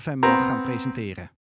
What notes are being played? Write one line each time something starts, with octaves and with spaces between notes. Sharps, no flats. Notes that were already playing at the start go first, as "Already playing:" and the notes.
B3 C4 A#5